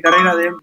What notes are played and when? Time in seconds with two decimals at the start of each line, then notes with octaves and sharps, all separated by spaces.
0.06 D6
0.12 C#6
0.18 E6